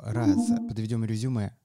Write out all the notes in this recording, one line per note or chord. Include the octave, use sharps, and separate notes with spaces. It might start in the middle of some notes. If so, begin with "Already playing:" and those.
E4
D4
A#3
A#3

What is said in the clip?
раз подведем резюме.